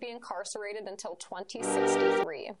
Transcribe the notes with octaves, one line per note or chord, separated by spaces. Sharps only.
G2 B2 G4 A#4